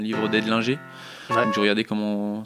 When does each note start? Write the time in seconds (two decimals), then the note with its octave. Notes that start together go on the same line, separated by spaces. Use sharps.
0.13 C3 F3
1.31 C#5 A5 C#6